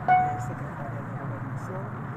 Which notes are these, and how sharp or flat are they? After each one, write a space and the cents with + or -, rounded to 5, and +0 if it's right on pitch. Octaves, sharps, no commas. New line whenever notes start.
F#5 -10